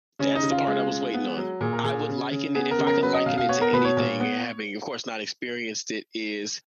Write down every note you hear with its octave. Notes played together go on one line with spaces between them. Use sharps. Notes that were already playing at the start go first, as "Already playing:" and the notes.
C#3 C#4
D#4
C#3
F4
G#3
G#3
B3
F#3
A#2 G#4
A#4
A#2 G#4
C#3
C#3
B3 G#4
A#4
C#3
A#4
F#3 B4
D#5
B2 F5
F5
B3 C#5
A#4
B2 B4
C#5
A#2
B3